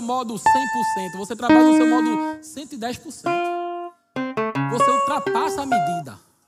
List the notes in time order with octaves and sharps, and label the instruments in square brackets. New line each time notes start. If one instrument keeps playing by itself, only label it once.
[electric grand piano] A5
D#4
[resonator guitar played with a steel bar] F4
C4
A3
C#3
C#5
G4
F5